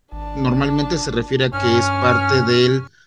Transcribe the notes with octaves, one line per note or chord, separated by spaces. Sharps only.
G#1 D4 A5
G2 C#4 F6